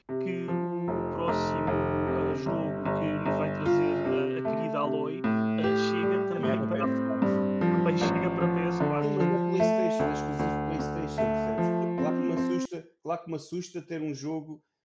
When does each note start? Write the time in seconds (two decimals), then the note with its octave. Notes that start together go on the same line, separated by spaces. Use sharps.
0.09 C3
0.48 F3
0.88 F1
1.28 F1
1.67 F1
2.07 C3
2.46 G1
2.85 G1
3.26 G1
3.66 F4
4.05 C3
4.45 A3
4.84 C3
5.24 A2
5.64 G4
6.03 G3
6.43 A2
6.83 C4
7.22 G2
7.61 F3
8.01 A1
8.40 F3
8.80 D3
9.20 F3
9.60 A3
9.99 D2
10.39 D2
10.79 D2
11.18 A3
11.58 F3
11.98 C4
12.37 C4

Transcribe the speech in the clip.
que o, o próximo uh, jogo que nos vai trazer uh, a querida Aloy uh, chega também, também é para, para PS4. Também chega para PS4. Sim, mas é PlayStation, é exclusivo PlayStation, percebes? Claro que me assusta, claro que me assusta ter um jogo